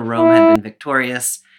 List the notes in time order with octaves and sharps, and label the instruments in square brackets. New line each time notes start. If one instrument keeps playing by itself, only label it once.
[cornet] E4